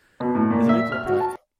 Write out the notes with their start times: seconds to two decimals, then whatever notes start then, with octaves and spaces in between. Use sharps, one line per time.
0.20 B2
0.35 A2
0.50 A#2
0.69 E5
0.92 F6
1.06 F#4
1.20 A5